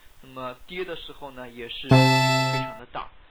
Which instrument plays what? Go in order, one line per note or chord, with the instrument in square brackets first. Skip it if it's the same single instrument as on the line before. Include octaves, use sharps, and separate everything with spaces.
[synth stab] C3 [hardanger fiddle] E5 A5